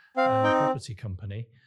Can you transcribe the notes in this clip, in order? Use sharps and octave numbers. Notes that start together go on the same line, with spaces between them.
C4 F5
D#4 G5